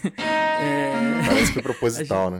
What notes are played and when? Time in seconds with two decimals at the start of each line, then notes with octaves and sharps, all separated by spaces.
0.17 D#4
0.91 A#3